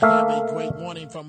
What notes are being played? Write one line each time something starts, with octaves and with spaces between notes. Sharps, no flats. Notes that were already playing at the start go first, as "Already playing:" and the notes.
A3 A#3 E5 F5